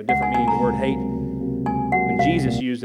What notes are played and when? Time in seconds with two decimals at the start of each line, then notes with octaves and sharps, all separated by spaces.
0.08 C#2 F#5
0.22 G#5
0.34 C3 F#3 A#3 G#5
0.48 A#5
0.61 C#2
0.88 C3 F#3 A#3
1.14 C#2
1.41 C3 F#3 A#3
1.66 C#2 G#5
1.92 C3 F#3 A#3 F#5
2.19 C2 F5
2.46 A#2